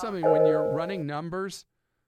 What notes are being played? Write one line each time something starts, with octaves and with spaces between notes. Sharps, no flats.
A#4 C5 C#5 D#5 G#5